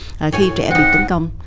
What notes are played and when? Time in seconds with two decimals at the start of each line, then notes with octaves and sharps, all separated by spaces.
0.32 A2 C#5 G#5
0.71 C4 D#4 F#5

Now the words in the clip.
à, khi trẻ bị tấn công